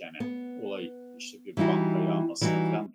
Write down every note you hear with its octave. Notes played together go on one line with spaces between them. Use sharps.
B3
E3 G3 D#4 E4 F#4
E3 G3 D#4 F#4